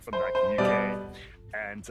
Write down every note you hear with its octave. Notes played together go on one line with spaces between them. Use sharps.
C5
C5
B2 G3 B3 D5